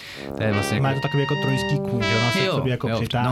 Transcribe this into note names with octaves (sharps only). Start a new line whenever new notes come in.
C#2
G4
A#5
G3
E4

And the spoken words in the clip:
To je vlastně Má jako... to takový jako trojský kůň, že ona se jo, sobě jako jo, přitáhne.